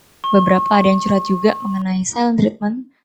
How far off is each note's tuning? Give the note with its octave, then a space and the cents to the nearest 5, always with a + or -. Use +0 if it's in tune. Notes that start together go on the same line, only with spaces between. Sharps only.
C#6 -40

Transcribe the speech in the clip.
Beberapa ada yang curhat juga mengenai silent treatment.